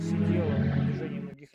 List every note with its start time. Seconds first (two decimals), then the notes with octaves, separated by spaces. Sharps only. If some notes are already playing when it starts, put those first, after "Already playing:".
Already playing: G2 E3 G#3
0.30 F2 C#3 F#3 A3 G5